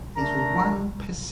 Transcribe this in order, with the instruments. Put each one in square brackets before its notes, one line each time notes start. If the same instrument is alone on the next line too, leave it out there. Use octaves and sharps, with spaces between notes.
[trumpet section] A3 D4 A#4 A#5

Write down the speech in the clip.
is 1%